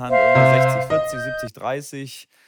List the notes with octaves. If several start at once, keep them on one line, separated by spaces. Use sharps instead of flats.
C5 E5 F5
C3
D#5
G6